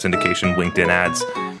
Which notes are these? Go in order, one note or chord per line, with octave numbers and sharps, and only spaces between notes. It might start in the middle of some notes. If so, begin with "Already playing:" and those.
C#3 G#3 D#4 A4 E5
F#2 D#5
C#5
C#3 G#3 D#4 A4
B4
B2 C#5
B4
F#3 C#4 F#4 G#4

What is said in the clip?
syndication, LinkedIn ads,